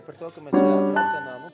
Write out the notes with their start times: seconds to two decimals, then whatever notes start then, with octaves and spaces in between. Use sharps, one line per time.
0.53 G3 C#4 D4 F#4 C#5
0.96 A5 F#6